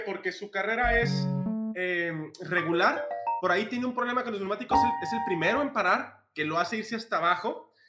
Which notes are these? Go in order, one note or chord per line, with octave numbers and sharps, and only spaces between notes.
F#1 E5
C#3 F#3
A3
D6
B4
D5
F5
A#5
G5 A#5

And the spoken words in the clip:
Porque su carrera es eh, regular. Por ahí tiene un problema con los neumáticos. Es el primero en parar, que lo hace irse hasta abajo.